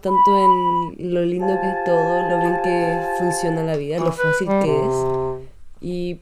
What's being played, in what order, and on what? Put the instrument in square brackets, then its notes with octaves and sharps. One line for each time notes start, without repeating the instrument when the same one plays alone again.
[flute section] B5
[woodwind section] F4 G4 C5 G#5 A5
[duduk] E3
B4
G3
C3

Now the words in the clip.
tanto en lo lindo que es todo, lo bien que funciona la vida, lo fácil que es. Y